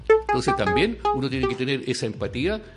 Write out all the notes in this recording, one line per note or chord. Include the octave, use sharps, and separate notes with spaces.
A4
G#4
G4
G#4
G#4
G4